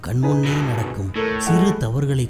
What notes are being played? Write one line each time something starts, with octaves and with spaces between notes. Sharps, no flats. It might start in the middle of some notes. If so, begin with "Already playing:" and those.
D#4 G#4 B4
G2 B2
A2 A4 A#4
G#3 A3 F#5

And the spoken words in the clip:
கண்முன்னே நடக்கும் சிறு தவறுகளை